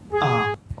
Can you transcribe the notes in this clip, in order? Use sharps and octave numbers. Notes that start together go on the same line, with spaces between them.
G#4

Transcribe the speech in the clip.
啊，